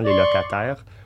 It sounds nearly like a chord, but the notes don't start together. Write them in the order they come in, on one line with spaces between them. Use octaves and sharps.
D5 C#6 C6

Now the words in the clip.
les locataires